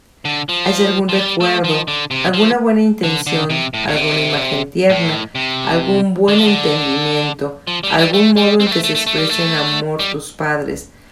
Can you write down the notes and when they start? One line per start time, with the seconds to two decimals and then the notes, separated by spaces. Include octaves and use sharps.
0.25 D3
0.49 F3
1.09 F3
1.18 G3
1.41 A3
1.64 F3
1.88 D3
2.11 C3
2.34 F3
3.03 D3
3.27 D3
3.50 C3
3.74 A2
3.88 A2
3.96 C3
4.90 A2
5.35 C3
6.28 D3
6.38 F3
6.47 D3
7.67 F3
7.83 G3
7.98 G3
8.13 A3
8.37 G3
8.60 C4
8.67 G3
8.71 A3
8.84 A3
8.95 A3
9.07 A3
9.18 G3
9.29 A3
9.99 G3